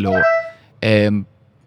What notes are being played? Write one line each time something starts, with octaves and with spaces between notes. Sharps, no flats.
F5
E5
G6
E5